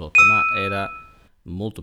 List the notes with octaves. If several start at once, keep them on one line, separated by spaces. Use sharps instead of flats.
E6 D#7